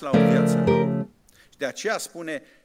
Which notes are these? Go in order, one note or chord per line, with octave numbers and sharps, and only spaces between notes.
C#3 F3 A3 C#4 A#4 D5
G4 A#4